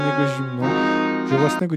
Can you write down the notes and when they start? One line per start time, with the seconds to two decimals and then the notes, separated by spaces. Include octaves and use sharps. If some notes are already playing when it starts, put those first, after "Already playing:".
Already playing: C4 C#4 F#4 C5
0.62 F3 G#3 C4 D#4 F#4 A#4
1.31 F4
1.37 D#4